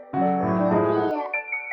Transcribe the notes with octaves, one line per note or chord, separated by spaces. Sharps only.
C#3 F#3 F#4
A2 F#3
A2 F3 G#3 G#4
G#4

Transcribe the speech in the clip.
何必？”